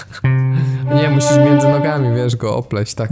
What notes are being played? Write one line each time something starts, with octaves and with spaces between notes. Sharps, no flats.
C3
D4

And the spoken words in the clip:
Nie, musisz między nogami, wiesz, go opleść, tak?